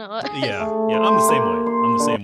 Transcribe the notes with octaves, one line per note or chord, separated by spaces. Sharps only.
G#4
A3
C5
G4
A#3
C6
D3